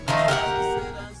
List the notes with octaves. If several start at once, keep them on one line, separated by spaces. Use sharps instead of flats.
D#3 F3 A3 D#4
G4 A#4 E5 F#5